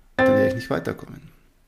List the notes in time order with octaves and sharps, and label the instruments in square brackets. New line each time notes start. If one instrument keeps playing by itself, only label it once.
[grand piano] C4 A6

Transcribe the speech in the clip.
Dann werde ich nicht weiterkommen.